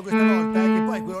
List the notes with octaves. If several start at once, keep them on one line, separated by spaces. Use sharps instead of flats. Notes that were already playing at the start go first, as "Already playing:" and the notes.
A3
A3